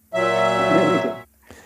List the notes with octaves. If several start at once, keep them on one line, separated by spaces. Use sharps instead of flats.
A#2 F#3 E5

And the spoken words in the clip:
I really did.